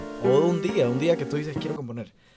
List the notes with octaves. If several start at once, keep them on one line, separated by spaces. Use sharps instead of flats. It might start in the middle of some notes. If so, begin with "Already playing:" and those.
Already playing: A3 D4 F4 A#4 C#5
G3
A#3 C#4 F#4 A#4 C#5
D#3 F#3 A#3 D#4 G4